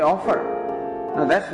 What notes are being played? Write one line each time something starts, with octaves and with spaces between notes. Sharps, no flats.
C#3 F3 A3 G#4 A#4
G4 A4
F#4
F4 G4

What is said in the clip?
ऑफ़र ना that's